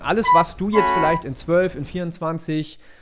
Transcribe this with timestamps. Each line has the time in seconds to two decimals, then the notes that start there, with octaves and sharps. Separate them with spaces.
0.25 B5
0.73 A3 C#4 F#4 B5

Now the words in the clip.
Alles, was du jetzt vielleicht in 12, in 24,